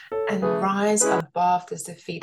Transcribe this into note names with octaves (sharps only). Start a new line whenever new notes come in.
A4 C#5
C#3 E3 A3 G#4 B4
G#3 C#4 E4 G#4 B4